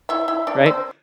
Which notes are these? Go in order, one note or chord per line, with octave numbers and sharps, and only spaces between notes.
E4 E5
E4 E5
D4 D5
C4 C5